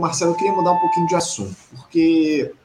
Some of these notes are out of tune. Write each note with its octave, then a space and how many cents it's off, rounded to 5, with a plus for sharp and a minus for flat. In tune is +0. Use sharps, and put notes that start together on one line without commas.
A5 +0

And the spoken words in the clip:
Marcelo, eu queria mudar um pouquinho de assunto, porque